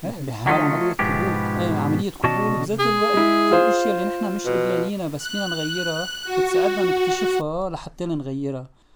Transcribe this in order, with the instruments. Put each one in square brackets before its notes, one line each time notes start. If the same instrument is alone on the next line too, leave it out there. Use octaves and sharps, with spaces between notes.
[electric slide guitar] F#3 A3 F4 D#5
G#2 B2 F3 G#3 B3 G4
B2 C#4 F#4 D5 D#5 A5
[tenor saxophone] G#4
[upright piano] G#3 E4
F4 C5
[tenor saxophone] B2
[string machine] F#6
F#4